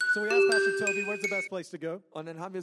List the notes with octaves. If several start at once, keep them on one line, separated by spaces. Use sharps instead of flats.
F#6
G4
G6
D#7
C#7